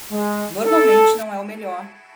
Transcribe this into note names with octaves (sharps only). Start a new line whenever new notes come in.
G#3
A4